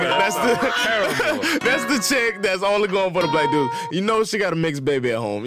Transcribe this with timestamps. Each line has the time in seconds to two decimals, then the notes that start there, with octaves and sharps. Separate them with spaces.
0.11 F4 A#5
1.61 F#4 C#5
3.21 A#4